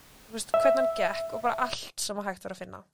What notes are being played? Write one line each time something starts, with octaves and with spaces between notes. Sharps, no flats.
E5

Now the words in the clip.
veist, hvernig hann gekk og bara allt sem að hægt var að finna.